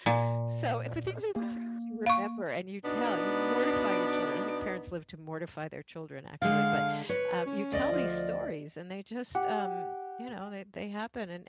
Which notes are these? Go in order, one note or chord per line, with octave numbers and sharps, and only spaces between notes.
A#2
A#3
F5 C#6
B2 B3 D4 D#4
D3 G#3 F5
B4 C#5
C#4
D2 D5 D#5
F3
G4 F#5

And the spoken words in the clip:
So, but these are the things you remember and you tell, you mortify your children. I think parents live to mortify their children, actually, but um, you tell these stories and they just, um, you know they, they happen and